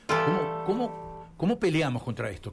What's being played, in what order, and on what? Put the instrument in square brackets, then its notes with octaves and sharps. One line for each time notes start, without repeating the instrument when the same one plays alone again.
[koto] E3 F4 [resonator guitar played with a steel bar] G3 A3 A4